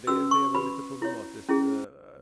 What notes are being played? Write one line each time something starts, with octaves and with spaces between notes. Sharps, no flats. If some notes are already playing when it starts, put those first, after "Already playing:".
C#4 F#4 B4 E6
C#6
F#4 B4 B5
E4 C#5
C#4 E4 G#4